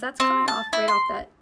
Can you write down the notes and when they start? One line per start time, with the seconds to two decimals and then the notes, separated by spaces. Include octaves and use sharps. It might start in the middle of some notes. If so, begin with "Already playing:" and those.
0.20 C4
0.48 A5
0.73 E4
0.88 C6